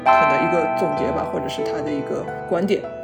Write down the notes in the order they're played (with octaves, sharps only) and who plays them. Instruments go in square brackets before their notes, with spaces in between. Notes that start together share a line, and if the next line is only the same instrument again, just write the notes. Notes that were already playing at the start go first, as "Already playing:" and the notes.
[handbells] E5 G5 A5 C6 E6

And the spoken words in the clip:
可能一个总结吧，或者是他的一个观点。